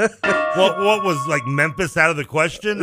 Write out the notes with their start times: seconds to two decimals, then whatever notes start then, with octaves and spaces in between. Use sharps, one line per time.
0.24 D#5 F5 C#6 D6 F6 A6 E7